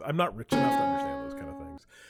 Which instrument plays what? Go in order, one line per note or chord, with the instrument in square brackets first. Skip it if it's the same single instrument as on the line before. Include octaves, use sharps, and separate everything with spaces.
[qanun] C#4